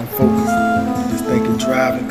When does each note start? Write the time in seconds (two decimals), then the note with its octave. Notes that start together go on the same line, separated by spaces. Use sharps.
0.12 G#4
0.47 F5
0.86 B3
1.25 A4
1.62 E5